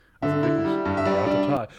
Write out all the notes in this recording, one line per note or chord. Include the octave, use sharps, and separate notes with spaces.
D3 E5
E4
G3
G2
E5
G3 D5
D4 D5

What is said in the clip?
Also wirklich. Ja, total.